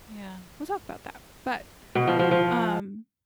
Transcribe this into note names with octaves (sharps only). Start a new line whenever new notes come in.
B2
F3
F3
F3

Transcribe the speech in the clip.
Yeah. We'll talk about that. But um